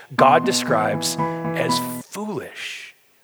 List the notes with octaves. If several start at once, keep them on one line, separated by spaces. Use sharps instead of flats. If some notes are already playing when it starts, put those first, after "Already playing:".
B2 C6
B2
E3
E3
E3 B5
E3
B2 B5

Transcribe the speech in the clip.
God describes as foolish.